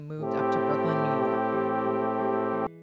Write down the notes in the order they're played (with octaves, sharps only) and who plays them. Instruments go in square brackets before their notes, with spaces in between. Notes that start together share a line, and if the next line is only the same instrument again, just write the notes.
[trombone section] A2 A3 C4 G4